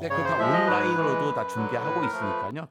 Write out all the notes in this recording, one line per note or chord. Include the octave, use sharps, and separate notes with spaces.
C#3 C#5
C5
F3 G#3 E5
D#5
G#2 B4
E3 G#3
F#2
D3 F#3
A2 B4
A#4
F3 A3
B4